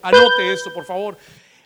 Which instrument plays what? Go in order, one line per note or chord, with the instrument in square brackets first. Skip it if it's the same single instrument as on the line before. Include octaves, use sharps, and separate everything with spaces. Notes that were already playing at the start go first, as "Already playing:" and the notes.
[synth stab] B4 G6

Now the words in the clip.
Anote esto, por favor.